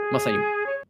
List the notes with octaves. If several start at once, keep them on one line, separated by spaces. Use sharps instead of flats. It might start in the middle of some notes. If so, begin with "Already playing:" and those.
Already playing: G#4
C#5